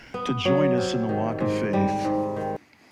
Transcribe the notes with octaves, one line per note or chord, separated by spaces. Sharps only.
B3
F#3
C3
D#3
G#2
G3
G#2
D#3